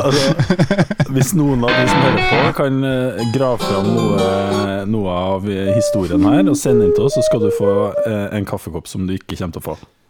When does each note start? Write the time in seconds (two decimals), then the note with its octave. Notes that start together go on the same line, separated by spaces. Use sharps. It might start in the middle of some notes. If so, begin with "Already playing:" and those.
1.69 C3 D#4
1.87 G2 E3
2.18 F#4
2.33 D#2 C#3
3.19 G#5 B5
3.60 F#3 G3 C4 D4 E4 G4
3.84 G2 F3
3.96 A1 C5 D6
4.18 F#4 A#4 D5 G5
4.50 F#2 F#3 A5 C#6
5.66 D5
6.12 D4
6.67 G#4
7.11 D#5
7.40 A#4
7.60 B4
7.95 D5